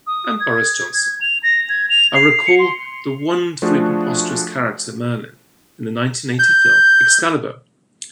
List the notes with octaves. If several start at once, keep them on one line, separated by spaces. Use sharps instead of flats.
D#6
G#6
G#6
F7
A#6
G#6
F7
C7
C#7
C6
F3 A3 D4 F4 F#4 G#4
G6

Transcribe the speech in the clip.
and Boris Johnson. I recall the wonderfully preposterous character Merlin in the 1980 film Excalibur.